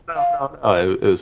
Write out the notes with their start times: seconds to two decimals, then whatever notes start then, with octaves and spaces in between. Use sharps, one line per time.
0.16 F5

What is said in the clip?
"No, no, no!" It, it was